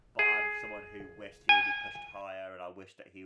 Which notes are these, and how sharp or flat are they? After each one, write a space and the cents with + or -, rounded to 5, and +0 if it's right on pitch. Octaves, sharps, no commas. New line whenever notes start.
G#4 +10
G#5 -25